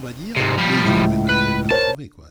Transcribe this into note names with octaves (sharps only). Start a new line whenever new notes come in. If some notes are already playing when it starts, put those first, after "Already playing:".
G#2 C3
F3 G3
C#2 A2
B4
A#4 C5 C#5 A5